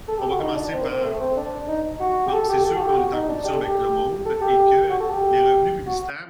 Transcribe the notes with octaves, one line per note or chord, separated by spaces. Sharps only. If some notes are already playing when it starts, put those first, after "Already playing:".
A4
G4
F#4
D#4
D4
C4
A#3
C4
A3
C4
D4
D#4
F#4
G4
A4
G4
A4
F#4
G4
F#4
D#4
D4
G4
A4
G4
A4
G4
F#4
A4
G4
F#4